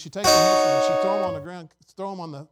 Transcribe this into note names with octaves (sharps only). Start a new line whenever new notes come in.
D#4 F#4 C#5